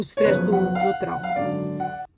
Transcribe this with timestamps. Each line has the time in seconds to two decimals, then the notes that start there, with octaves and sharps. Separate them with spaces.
0.17 C#5
0.25 F#1 F#2 C#3 F3 B3 B4
0.52 F#5
0.75 F5
0.80 F#5
1.11 F#5
1.23 F5
1.35 G#1 F#2 D3 D5
1.80 F#5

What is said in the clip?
stress do, do trauma.